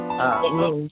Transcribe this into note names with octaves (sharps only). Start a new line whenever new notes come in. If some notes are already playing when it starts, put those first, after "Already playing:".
Already playing: F3 B3 D4
A5
G#5
C#6
B5
C#6
B5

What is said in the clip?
uh, well, rules.